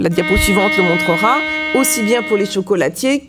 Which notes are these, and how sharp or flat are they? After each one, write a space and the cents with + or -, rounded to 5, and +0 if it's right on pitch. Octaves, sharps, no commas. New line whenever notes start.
D#4 -10